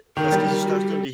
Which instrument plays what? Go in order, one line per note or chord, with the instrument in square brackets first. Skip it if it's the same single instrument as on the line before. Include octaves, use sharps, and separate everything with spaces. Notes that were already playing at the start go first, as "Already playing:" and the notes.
[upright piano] D#3 [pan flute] A#4
[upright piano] G3
[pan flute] G4
F#4
G4
A4